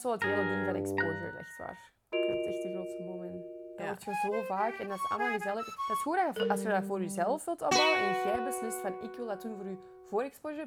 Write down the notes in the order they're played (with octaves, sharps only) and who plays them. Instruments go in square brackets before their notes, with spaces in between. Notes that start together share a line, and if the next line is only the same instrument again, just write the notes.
[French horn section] G2 [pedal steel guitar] G#4 A#4
[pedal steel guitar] A#5 F#6
[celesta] F4 F#4 A#4 D#5 D7 F7
[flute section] G#5
C5
G4
C#6
G#4
G#4
E6
C#6
[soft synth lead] G3 [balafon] A4 A#4
[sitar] F#4 B4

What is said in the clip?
zo het hele ding van exposure, echt waar. Ik heb het echt de grootste moment. Dat Ja. je zo vaak en dat is allemaal gezellig. Dat is goed als je dat voor jezelf wilt opbouwen en jij beslist van ik wil dat doen voor je voor exposure,